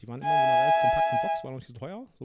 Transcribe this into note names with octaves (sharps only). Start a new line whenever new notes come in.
E5 G#5